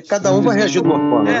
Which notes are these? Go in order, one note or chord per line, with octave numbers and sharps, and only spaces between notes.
C#3
D3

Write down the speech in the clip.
cada um vai reagir de uma forma. É,